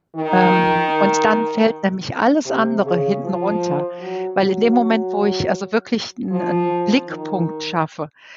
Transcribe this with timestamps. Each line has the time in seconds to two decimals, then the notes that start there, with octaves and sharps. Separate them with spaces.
0.16 D#3
2.46 C3
2.85 C#3
3.23 F3
4.00 F#3
4.39 F#3
6.31 F3
7.08 D#3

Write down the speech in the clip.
Ähm, und dann fällt nämlich alles andere hinten runter. Weil in dem Moment, wo ich also wirklich einen, einen Blickpunkt schaffe